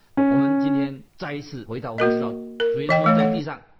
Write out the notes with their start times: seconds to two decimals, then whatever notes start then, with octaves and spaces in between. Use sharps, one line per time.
0.17 C#4
1.98 A#3 F#4 A#4 D#5
2.60 A#4
2.89 E3 D#5 G5
3.04 E3 A3 C#5
3.18 A4 C#5 F#5